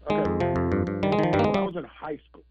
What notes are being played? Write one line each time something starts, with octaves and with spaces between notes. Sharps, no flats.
D#3 G#3
F2
C3 F3
F2
G2
G2
D#3 G3
G#3
D#3 F3
G2 G3
A#3
G#3
G3